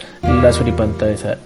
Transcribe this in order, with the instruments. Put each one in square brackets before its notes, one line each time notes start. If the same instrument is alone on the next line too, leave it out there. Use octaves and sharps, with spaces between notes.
[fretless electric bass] E2 [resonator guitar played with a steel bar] G3 A#3 F4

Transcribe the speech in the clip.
la suripanta esa.